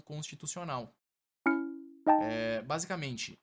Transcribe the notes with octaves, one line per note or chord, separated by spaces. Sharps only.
C#4 E4 F6 C#7
D#4 D#5 G5 A5